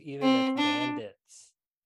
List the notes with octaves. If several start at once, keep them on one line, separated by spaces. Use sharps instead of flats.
C4
D4